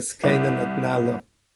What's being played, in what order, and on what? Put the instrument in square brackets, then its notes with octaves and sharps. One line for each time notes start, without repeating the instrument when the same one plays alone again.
[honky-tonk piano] C2